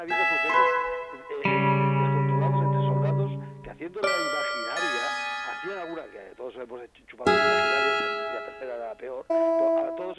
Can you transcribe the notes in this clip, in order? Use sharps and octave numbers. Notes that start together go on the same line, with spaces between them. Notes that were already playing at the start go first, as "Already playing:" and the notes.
E5 G#5
B4 C6
C#3 G3
D5 F6 B6
G#5 D#6 A6
G#4 E5 G#5 F6
E4